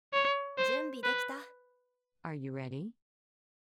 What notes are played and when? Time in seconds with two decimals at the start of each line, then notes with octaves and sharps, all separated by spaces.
0.13 C#5
0.58 C5
1.04 B4